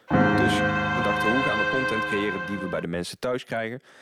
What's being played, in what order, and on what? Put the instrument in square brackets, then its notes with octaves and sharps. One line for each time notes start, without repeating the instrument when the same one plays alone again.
[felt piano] D#2 G#2 [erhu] C5